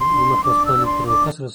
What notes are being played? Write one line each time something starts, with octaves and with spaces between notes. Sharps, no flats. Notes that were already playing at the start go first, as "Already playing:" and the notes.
Already playing: C6
D4
D4 D6
E6
D4
C6
D4 D6